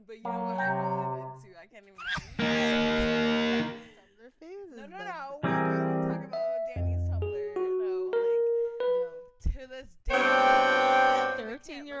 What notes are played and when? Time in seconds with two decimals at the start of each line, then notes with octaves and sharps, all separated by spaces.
0.25 F#3 A#3
0.58 C3 G5 A#5
2.40 A#3 D#4
5.43 E3 G3 C4 G#4 A#4
6.33 E5
6.76 F2
7.22 G#4
7.56 F#4
8.13 A#4
8.80 B4
10.11 G2 B3 C4 C#5 D5 G5